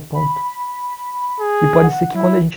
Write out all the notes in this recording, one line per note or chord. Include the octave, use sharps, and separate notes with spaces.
B5
G#4
F#5
F#3 E4